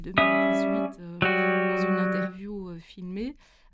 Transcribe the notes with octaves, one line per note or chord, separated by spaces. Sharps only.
G3 C#4 E5 D#6
F#3 G3 F#4